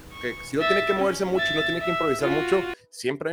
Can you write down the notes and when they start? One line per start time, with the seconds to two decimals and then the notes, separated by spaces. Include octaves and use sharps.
0.12 C#6
0.60 E5 A6
0.99 C#4
1.35 E5 A6
1.80 E5
2.21 F4 F#4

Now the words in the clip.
que si no tiene que moverse mucho y no tiene que improvisar mucho, siempre va